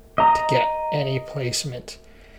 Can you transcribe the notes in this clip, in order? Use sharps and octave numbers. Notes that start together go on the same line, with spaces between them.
D#5 A#5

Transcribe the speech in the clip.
to get any placement